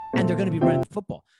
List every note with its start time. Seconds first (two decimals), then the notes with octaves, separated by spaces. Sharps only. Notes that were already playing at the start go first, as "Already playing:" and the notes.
Already playing: A5
0.13 A#2 F3 A3 C4
0.61 C3 F3 C4 E5 G5